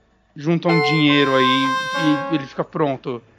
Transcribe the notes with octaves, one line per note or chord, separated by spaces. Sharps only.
A4 F#5 C6
C5 C6
C#4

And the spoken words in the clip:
junta um dinheiro aí e ele fica pronto.